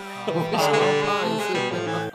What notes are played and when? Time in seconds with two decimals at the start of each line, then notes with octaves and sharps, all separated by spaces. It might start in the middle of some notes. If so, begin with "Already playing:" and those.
Already playing: G3
0.27 E3
0.59 D3 G#3
0.73 G#3
0.80 G3
1.02 G#3
1.23 C3 A3
1.39 G#3
1.54 B2 G3
1.70 A2 F3
1.87 E3